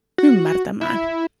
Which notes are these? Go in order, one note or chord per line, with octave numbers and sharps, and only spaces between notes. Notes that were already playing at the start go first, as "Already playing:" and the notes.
F#4
E4